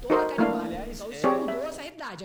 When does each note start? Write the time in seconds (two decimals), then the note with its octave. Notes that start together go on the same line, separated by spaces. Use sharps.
0.10 D#4 F#4 A4 A#4 C5 D#5
0.38 A3 A#3 D4 E4 F5
1.24 C4 G4 G#4 C#5 D5
1.48 E5